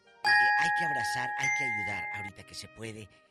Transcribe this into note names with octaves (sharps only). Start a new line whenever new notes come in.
G#5 G#6 A#6
C7